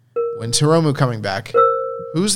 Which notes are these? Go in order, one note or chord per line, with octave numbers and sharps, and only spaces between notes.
A#4
A#4 C5 E6